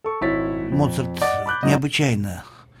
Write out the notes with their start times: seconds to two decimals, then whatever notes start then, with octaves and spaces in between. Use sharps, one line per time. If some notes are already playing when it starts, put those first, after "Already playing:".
0.04 A4 C#6
0.21 G#1 E4 C#5 A6 B6
0.72 F2
1.21 D5 D#5 F#5 D6 A6
1.46 B5 D6 F#6 G6
1.63 G#2 F#3 D#5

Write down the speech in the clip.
Моцарт необычайно